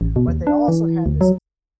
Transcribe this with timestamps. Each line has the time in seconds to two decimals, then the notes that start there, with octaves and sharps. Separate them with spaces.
0.01 A1
0.16 B2
0.28 D#2
0.47 D4
0.68 E3
1.06 D2
1.21 F#3